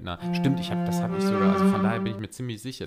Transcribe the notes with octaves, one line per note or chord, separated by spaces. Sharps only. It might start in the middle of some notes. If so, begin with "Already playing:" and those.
F3
F3
G3